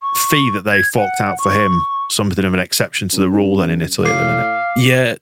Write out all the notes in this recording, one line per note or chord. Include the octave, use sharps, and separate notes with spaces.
C#6
G#6
F#5
C#6
F#2
A2 F5 D6 C7